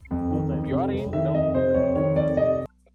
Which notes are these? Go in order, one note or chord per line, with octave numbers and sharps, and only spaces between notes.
F2
D#3
F2
C3
F2
D#3 E5
F2 D#5
C3 C5
F2 C#5
D#3 C#5
F2 D5
C3 D#5